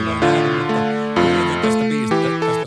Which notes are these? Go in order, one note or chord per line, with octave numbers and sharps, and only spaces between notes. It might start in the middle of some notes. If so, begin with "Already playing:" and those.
Already playing: A2
D3 F4
A3
F2 F4
A3
E3 G4
A4